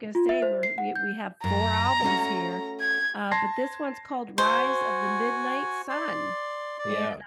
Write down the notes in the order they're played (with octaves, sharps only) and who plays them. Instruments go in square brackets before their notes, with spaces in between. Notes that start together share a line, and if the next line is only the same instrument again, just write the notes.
[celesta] F4
E5
C5
C7
F#5
G6
[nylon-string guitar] F#2 [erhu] A#5
[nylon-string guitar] A3 C#4 F#4
[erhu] G#6
[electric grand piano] A5 C6 G#6 A#6 C7
[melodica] F#4 G#5 [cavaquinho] C5
[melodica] D5 C6
D5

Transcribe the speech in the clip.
going to say. We're, we we have four albums here, uh, but this one's called "Rise of the Midnight Sun." Yeah.